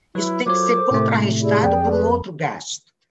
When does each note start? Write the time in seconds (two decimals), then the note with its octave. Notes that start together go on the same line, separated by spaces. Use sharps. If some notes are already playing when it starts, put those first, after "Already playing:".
0.15 F#3 E4 B4
0.46 F#3 F4 A4 A#4 C5 C#5 D6
0.91 A2 C3 A3
1.40 E4 G4 G#4 D5
1.63 F2 G5
1.91 B4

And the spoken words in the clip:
Isso tem que ser contrarrestado por um outro gasto.